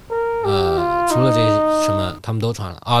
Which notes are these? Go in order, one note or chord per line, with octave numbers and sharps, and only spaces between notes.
A#4
G4
F4
D#4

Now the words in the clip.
呃，除了这什么他们都穿了啊。